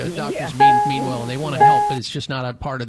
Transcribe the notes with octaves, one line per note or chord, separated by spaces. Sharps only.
G#4
G#4